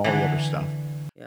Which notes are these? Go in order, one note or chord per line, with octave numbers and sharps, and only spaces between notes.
D3 E3